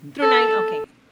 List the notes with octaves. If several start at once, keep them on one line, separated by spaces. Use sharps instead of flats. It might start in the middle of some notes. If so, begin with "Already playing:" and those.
A4